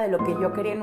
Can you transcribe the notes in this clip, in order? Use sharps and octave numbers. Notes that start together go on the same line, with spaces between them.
A2 F3 G#3 B3 C6
D#6
D#6